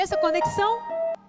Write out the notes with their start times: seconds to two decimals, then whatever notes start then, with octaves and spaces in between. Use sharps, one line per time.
0.11 D#5
0.41 A#5
0.89 E5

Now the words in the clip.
essa conexão?